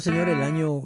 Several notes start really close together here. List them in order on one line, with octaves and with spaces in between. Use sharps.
A3 F#4 E4